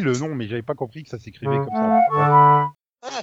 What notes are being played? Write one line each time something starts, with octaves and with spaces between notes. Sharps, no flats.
C#3
A3 F#5
F5 F#5
D3 A4 C#6
B5